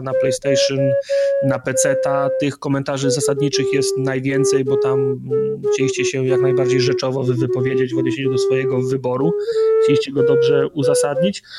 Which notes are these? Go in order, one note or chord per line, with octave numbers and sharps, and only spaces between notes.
C5
C#5
C#5
C#5
C5
B4
A4
G#4
G4
G#4
G4
G#4
A4
G#4
G4
F#4
F#4
F#4
E4
F#4
G4
E4
G4
G#4
A#4
A4
A#4
B4
C5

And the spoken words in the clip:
na PlayStation, na PC-ta tych komentarzy zasadniczych jest najwięcej, bo tam mm, chcieliście się jak najbardziej rzeczowo wypowiedzieć w odniesieniu do swojego wyboru, chcieliście go dobrze uzasadnić,